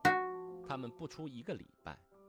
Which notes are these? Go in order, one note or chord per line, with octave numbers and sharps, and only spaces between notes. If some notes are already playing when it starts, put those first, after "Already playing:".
F#4